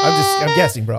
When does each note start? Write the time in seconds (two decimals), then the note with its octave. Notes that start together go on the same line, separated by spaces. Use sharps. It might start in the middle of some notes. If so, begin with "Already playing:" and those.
Already playing: G4
0.47 A#4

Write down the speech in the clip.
I'm just, I'm guessing, bro.